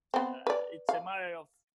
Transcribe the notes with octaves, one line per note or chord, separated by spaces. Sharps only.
B3 C4
B4 D5
F5